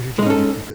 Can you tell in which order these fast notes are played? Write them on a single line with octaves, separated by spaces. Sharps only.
G#3 D#4 C#4 A4